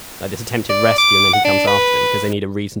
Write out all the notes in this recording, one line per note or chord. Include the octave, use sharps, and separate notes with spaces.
D5
D6
F#5
D4
B4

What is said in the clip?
like this attempted rescue, and then he comes after them because they need a reason